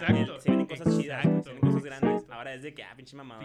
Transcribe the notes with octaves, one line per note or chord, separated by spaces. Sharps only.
A2 F#3 A#3 D#4
G3 C4 E4
E3 A3 D4
E3 G3 B3 D4
C#3 F#3 A3
F#3 A#3 D#4 G#4